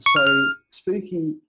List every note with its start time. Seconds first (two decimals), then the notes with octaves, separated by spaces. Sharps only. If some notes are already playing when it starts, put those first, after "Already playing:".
0.06 C#6
0.16 F6
0.27 F6